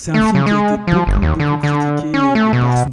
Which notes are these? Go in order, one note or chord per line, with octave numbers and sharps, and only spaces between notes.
A3
C#3
G#3
F3
G1
D#2
D3
D3
C#4
A3
B2